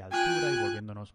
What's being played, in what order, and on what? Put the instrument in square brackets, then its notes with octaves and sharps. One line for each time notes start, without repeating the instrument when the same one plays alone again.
[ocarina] F4 [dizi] G5 [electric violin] G#5 F#6